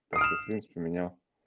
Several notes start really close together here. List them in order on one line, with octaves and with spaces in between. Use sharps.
C7 D#6 D7 F6 E7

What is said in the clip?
Так что, в принципе, меня